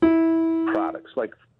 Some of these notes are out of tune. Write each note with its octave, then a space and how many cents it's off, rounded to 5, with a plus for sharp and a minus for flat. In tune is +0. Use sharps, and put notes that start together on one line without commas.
E4 -15